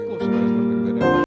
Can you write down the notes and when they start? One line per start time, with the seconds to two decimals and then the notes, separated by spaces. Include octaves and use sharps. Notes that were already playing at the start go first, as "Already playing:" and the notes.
Already playing: A#4
0.20 A#2 G3 A#3
1.01 D3 F3 C4 C5